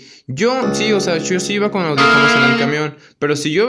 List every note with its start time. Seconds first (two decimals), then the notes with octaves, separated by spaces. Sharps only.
0.62 C#2
1.98 A3 A#3 E4 A#4 F5 D#6 F6